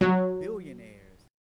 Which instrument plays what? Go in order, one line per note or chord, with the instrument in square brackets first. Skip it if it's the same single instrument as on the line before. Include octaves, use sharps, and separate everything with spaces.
[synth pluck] F#3